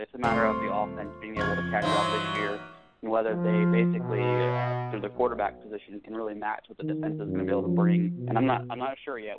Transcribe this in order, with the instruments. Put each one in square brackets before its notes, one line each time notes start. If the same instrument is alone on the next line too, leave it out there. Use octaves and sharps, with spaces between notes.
[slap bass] D#1 C3 [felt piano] A3 C7 [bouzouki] F4 C5 C#5
[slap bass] F2 C#3 F3 [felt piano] C#6 F6 G#6
[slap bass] G2 [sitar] E3 F#3 D#4 [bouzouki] C5 [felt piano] F5
[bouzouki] A#3
[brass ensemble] F3
B2
B1
[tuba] D#3
F#2
F3
B2